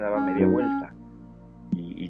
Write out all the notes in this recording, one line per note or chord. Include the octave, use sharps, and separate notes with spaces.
C#4
F#2 D#4
C#4